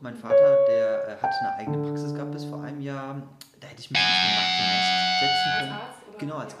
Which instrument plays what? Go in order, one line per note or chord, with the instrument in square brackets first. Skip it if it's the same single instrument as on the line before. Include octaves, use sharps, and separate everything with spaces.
[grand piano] C#5
G5
D3
[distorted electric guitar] F#5 G#5